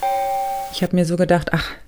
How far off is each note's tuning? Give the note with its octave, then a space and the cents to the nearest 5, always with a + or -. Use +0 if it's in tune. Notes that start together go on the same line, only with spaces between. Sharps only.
C#5 +0 G5 +0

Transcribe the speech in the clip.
ich habe mir so gedacht, ach,